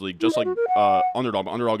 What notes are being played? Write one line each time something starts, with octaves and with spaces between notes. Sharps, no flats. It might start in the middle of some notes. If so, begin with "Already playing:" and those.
E4
D#5
F#4
A#4
F#5